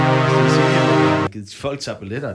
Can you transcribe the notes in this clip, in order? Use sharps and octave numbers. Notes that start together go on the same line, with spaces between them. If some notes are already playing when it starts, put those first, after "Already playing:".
Already playing: C3 D#3
E5